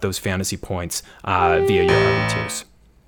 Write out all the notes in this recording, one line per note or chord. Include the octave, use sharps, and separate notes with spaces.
G4
A1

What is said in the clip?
those fantasy points uh, via your RB twos.